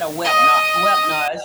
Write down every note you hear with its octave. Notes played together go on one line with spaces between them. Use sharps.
D#5 D#6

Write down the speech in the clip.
of webinar, webinars.